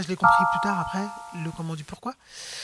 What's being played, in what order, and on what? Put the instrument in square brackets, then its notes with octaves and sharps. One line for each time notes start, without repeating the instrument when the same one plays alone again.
[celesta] F5 A5 A#5 D6 E6 F6